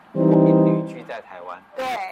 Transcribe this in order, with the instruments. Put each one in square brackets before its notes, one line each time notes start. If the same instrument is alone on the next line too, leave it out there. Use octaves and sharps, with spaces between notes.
[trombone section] E3 G3 C4 D#4